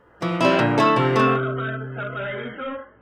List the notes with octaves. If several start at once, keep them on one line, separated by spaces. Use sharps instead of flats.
E3 F3
G3 C4 E4
A#2 D3
A3 E4 A4
C3 F3
A3 C4